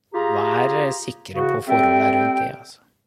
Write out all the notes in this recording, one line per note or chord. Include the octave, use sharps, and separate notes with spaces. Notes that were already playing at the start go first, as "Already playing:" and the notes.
F4 G4 G#4 A#5
E2 C#3 F#4
G3 C4 A4 E5 G5